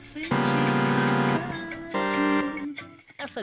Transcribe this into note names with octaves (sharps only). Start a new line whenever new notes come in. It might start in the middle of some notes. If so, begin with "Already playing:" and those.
C#3 F3 G3 A#3 B3
G3 D4 A#4 C5